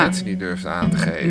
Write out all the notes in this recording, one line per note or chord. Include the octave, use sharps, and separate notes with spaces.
F#3
E3 F#3 A3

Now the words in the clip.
grenzen niet durfde aan te geven.